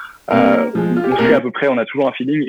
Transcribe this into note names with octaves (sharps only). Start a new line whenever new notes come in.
C3 A#3 A#4
F3 G#3
F4
G4
G#4
C3 A#3 A#4